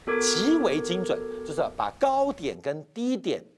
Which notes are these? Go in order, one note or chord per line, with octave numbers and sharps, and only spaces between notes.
B3 F#4 A4 A#4 D6 G#6